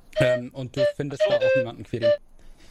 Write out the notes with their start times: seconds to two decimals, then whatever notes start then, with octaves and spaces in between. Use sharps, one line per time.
0.16 D#5
0.77 D5
1.20 D#5
1.30 D5
1.40 C5
2.02 D5